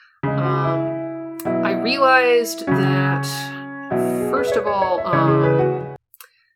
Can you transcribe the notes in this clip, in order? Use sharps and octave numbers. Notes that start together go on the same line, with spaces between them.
C#3 G#3 G#4
F#4
E4
B2 F#3 E4
C#3 F#3 C#4
B2 F#3 E4
G#4
B4
E5
C#5
C#5
C#5
E5
C#3 E3 G#3 C#5
G#4
B4
F#4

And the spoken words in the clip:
Um, I realized that, first of all, um,